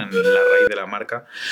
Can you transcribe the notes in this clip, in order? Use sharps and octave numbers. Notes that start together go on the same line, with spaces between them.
A#4
B4